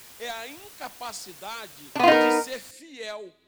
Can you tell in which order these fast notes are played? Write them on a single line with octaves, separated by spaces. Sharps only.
D4 B3 F4 D#4 A#4